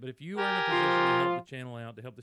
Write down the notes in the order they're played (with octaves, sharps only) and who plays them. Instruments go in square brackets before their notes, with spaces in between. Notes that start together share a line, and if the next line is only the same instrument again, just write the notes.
[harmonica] G4 A#4 G#5
[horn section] F3 F4